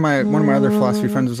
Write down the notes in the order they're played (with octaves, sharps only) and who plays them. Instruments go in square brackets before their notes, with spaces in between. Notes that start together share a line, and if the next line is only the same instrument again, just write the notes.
[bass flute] G#3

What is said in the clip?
my one of my other philosophy friends was